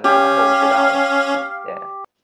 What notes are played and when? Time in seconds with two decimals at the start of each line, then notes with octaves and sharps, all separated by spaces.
0.04 C#4 G4 F5